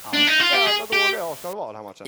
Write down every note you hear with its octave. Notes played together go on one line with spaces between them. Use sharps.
D4
D#4
F4
G4
G#4
G4